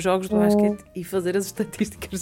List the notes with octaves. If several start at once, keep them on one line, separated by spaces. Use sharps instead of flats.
G#3